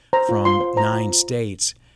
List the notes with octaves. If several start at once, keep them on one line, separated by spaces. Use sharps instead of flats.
C5 A#5
F4
F4 C6
C5
C5 A#5
F4
F4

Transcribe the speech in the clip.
from nine states